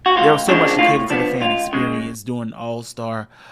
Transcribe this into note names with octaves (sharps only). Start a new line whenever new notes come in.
F#4
C#2 F4
C#3 F3 G#3 D4
A2 F4
F3 B3 D4
C#2 F4
C#3 G#3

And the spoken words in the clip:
there was so much to cater to the fan experience during All Star.